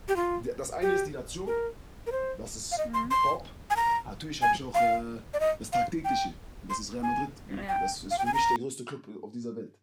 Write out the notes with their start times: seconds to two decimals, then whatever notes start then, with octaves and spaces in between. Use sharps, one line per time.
0.08 G4
0.16 F4
0.82 G4
1.47 A#4
2.06 A#4
2.12 C5
2.72 F5
2.78 D#5
2.94 C6
3.11 C6
3.70 G#5
3.76 A#5
4.42 G#5
4.74 F5
5.34 D5
5.40 D#5
5.73 F5
6.05 G5
6.70 C6
7.03 G#5
7.68 G5
8.11 F5
8.18 G5
8.26 G#5
8.34 A#5